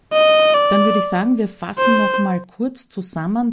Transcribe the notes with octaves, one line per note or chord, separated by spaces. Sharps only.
D#5
D5
C5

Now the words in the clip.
Dann würde ich sagen, wir fassen noch mal kurz zusammen.